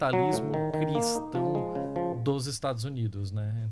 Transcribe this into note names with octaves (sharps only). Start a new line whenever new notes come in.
F#3
A2
D#3
D#3
A#3
D#4
F3
G#3
C#3
F3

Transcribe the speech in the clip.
fundamentalismo cristão dos Estados Unidos, né?